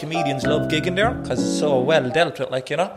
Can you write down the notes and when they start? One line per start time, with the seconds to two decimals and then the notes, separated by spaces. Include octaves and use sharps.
0.14 D5 E5 F5 G5 D6
0.42 C2 C3 C#5 E5 F#6
1.02 E1 C#4
1.37 F#3 A3 C#4 E4 B4
2.10 D#5 G5